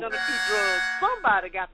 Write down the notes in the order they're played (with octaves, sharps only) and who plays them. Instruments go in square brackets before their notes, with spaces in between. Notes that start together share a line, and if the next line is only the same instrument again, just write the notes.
[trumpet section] A#3 C#5 F#5